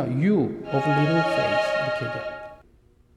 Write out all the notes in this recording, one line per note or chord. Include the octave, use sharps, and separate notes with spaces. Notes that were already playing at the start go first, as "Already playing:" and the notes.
C#5 D#5 G#5 F6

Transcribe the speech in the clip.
You of little faith. 이렇게 얘기합니다.